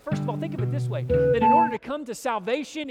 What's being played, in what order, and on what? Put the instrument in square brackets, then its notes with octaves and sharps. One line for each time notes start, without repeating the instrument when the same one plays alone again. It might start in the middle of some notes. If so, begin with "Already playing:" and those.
[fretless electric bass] D3 G3
B2
[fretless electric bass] D#2 C#3 [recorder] B4
[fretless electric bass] A#3 [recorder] A5